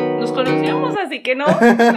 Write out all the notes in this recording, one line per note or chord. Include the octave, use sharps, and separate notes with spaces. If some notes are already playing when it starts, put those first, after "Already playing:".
Already playing: D#3 F#3 B3 B5
D#3 F#3 C#4 A#5
G#5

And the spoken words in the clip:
Nos conocíamos, así que no,